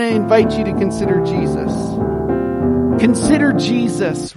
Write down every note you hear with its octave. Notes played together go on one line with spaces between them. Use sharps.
A2 F3 C4 F4
D2 D3 A3 E4
A1 A2 E3 A3
C2 C3 E3 G3
D2 D3 A3 C4 G4
A1 A2 E3 G3 C4
D2 C3 E3 A3
A#2 G3 C4 F4
E1 E2 C3
A2 F3 C4 E4 A#4
A#1 A#2 A3 D4
D3 F3 C4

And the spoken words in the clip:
to invite you to consider Jesus. Consider Jesus.